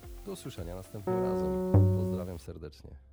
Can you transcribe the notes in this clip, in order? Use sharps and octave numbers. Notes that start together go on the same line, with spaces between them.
F#3
G2